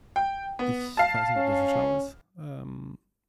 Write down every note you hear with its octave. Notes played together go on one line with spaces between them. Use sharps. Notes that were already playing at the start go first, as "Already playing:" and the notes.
G5
B3
F5 A5
C#4